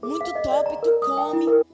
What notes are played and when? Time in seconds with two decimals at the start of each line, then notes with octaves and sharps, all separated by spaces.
0.03 G#4
0.21 F5
0.35 D#5
0.52 D5
0.66 A#5
0.83 A#4
1.02 D#6
1.17 G5
1.33 E4
1.47 A#4